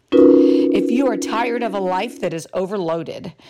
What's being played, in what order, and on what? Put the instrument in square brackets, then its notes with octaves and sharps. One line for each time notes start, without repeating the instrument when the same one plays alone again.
[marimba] C#4 D#4 F4 F#4 A#4 B4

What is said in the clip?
If you are tired of a life that is overloaded,